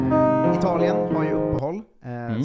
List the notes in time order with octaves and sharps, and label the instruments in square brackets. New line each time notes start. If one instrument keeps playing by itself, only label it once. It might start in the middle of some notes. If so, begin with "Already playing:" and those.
Already playing: [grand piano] C3 D#3
[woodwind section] D#4
[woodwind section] G#2 [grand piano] F3
[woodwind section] G#2
[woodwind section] G#2 [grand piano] D#3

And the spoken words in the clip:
Ehm, Italien har ju uppehåll, eh, Mm.